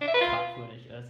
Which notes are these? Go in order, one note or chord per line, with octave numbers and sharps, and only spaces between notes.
D4
E5
B4
F4